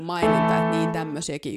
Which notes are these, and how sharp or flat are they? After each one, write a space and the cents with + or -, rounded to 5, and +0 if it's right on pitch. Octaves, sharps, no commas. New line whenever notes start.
E3 +0 A3 +0 A4 -5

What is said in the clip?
maininta, että niin tämmöisiäkin